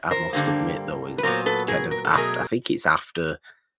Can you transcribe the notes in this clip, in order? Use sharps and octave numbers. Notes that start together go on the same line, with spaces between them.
A#4 C5
G2 D3 G3 A#3
B4
A#2 F#3 B3 A#4 C5
A4 B4
G#4 A#4
A#4
A4
B2 F#3 A3 G#4 A#4